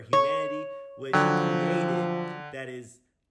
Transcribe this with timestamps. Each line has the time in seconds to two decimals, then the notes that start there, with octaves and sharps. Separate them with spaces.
0.13 C#5
1.13 D3 F3 F#3 G5